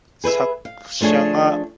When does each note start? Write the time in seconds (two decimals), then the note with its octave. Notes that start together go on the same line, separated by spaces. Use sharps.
0.24 G#4 B4 C5 E5
0.65 F5
1.01 F3 A3 D4 G#4 C#5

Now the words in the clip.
作者が